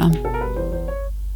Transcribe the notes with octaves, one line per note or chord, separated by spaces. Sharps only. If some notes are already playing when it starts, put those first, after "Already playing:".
B2 G#4
B2 A4
A#4
G3 B4
E2 C5
E2 C5
C#5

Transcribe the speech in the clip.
עם.